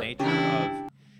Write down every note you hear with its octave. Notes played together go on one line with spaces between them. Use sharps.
E2 C#3 D4 E4 G4